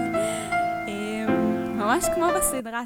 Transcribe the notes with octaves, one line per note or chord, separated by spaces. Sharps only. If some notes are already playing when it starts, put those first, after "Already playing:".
Already playing: A2 E3 B3 F5
E5
F5
A2 F3 C4
E5
D5